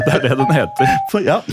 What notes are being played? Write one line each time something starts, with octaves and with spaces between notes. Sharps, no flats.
D#5
D5
G#5
G5